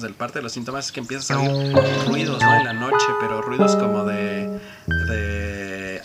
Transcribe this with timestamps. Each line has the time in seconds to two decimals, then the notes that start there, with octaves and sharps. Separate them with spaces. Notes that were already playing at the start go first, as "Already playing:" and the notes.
1.30 C#3
1.74 G#1 C5
2.06 A#3
2.41 A#2 A5
2.92 G#4 A5 B5 D#6 F#6
3.59 G3 G#4 D#5 E6
4.88 E2 G6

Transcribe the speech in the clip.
del parte de los síntomas es que empiezas a oír ruidos, ¿no? En la noche, pero ruidos como de, de